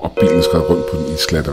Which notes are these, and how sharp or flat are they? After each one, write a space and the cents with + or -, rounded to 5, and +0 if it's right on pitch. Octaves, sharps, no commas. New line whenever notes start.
F#4 +0 A#4 +0 C#5 -45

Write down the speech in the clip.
og bilen skred rundt på den isglatte